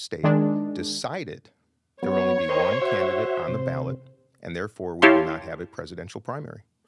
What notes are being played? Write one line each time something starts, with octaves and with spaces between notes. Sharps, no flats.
D#3 G#3 D4
F#3 B3 C#5
A#4 C5 D#5 G5
F#4 E5
C3
E4 G4 C#5 F5 A5 C6